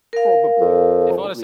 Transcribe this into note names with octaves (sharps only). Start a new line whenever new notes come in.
A#4 F5
F2